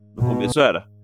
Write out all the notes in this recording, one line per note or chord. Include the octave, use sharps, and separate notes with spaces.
B2